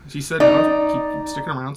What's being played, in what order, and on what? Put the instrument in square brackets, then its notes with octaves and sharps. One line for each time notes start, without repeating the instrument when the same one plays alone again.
[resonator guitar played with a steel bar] D#4 [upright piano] D5